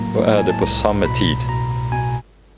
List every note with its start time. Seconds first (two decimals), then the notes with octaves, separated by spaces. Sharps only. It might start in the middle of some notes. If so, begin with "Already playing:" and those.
Already playing: A2 F#3 A#3 A#5
0.19 A2
0.37 G#5
0.50 A5
0.62 C2 A#5
1.05 B2 B5
1.49 B2 A#5
1.92 B2 G#5